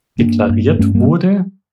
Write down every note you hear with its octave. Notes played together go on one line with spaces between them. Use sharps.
G2 A#3 D4
G2
G2 A3 C#4
G3 A#3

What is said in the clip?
deklariert wurde,